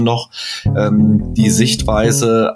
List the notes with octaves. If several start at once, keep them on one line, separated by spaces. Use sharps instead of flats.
G#2 C#3
G#2 D3 G3
E1
C3 A3
E1 C2
C#3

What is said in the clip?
noch ähm, die Sichtweise